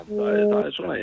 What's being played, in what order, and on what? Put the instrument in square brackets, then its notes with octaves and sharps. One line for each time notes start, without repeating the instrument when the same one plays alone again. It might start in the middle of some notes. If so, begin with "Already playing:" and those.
[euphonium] G#3